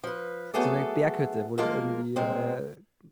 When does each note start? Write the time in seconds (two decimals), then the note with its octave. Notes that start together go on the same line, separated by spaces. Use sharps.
0.04 F3 B4
0.54 F#3 A3 B3 G#4 A4 D5
1.58 F3 G#3 A#3 F4 A#4
2.16 A#2 G#3 C4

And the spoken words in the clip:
So eine Berghütte, wo du irgendwie äh,